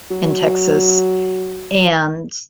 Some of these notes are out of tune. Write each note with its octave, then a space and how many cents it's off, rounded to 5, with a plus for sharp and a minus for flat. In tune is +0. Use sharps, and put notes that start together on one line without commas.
F#3 +10